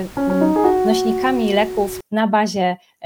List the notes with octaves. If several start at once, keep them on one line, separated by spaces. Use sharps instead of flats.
C#4
C#4
D#4
G#4
F#4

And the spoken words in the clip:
nośnikami leków na bazie